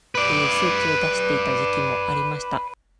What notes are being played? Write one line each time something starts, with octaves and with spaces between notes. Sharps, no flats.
B4 D5